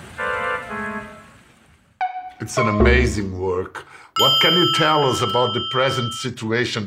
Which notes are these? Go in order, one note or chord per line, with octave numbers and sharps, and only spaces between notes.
A4 B4 C5 D5 F5
G#3 A3 G#4
F#5
D#5 C6 C#7
C#2 A3 F4 F#4
E6 G7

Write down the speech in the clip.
It's an amazing work. What can you tell us about the present situation,